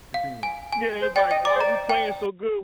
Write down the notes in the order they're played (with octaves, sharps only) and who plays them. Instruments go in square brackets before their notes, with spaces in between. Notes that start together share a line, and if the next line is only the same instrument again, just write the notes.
[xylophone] F5
G#5
G#5
[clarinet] C5
[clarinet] D5 [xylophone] G5
[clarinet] D#5 [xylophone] G5
[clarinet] D5 [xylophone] D6
[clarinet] C5
[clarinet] D5 [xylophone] A#5
[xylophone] G5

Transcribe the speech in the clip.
Continue on. yeah, it's like why are we playing so good?